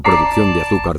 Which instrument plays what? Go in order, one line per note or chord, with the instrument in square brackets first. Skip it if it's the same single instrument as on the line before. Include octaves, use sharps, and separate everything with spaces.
[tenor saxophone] D5 [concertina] A5 [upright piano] A#5 D6 C7